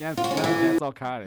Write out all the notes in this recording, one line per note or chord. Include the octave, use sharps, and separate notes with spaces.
F4
F#4
C#4
G#3
E3